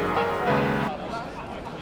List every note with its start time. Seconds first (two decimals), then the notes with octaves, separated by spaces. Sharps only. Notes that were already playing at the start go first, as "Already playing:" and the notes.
Already playing: G#1 F#2 D#3 F#3 G#4
0.17 A#4
0.47 D#2 C#3 G#3 B4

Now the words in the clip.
Cup final colours.